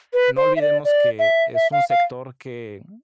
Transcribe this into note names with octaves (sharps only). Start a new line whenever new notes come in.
B4
C5
E5
D5
D5
E5
E5
F5
F5